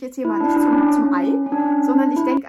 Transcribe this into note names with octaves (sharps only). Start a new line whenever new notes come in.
E4
D4
E4
D4
C#4
C#4
C#4
D4
E4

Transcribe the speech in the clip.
jetzt hier mal nicht zum, zum Ei, sondern ich denke